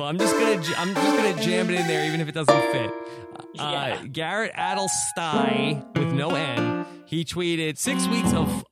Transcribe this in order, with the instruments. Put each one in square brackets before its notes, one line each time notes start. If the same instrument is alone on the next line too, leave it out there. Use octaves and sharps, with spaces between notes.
[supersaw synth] D4 E4 A4 C5
B5 F6 G#6 A#6
C#4 D4 A4 C5 G5 A5
A3
F#4 G5 B6
[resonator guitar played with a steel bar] E4 F4 A#4 [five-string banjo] D5
[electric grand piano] F#5 G#5
G#3 A#3 C4 A4 E5 F5
[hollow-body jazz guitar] E3
C#4
F3 D4
[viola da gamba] F#3 C4
[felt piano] E1 E2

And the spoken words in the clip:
I'm just gonna, j- I'm just gonna jam it in there, even if it doesn't fit. Uh, Yeah. Garrett Adelstein with no N. He tweeted six weeks of